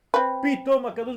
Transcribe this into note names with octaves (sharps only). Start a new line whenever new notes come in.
C4 B4